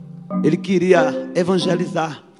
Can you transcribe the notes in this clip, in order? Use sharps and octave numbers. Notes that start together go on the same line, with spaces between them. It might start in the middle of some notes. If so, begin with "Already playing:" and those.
Already playing: D3 F3
F#3 A#3 D4
C4 E4 G4 C5
E3 G3 A#3 D4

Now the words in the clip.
ele queria evangelizar,